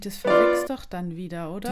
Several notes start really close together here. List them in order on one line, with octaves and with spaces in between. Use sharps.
B3 D5 F4